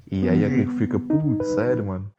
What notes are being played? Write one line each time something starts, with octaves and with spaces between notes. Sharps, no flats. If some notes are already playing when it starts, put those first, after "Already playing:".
B3
D#4
B4